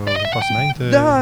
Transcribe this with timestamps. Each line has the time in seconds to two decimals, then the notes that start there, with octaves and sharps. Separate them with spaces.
0.08 D5
0.16 D#5
0.25 E5
0.33 F#5
0.42 G5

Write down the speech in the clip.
un pas înainte. Da,